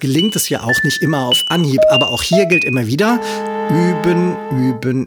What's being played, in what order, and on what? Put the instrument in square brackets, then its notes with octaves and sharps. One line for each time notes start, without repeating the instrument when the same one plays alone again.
[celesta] F#7
A6
F#7
D#5
F7
E5
D#7
[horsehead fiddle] G#3 A4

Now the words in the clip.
gelingt es ja auch nicht immer auf Anhieb, aber auch hier gilt immer wieder, üben, üben,